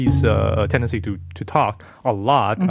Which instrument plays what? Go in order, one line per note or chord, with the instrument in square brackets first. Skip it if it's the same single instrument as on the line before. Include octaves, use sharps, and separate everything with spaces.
[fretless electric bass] F2 C#3 C#4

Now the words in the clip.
he's uh, a tendency to to talk a lot, Mm-hmm.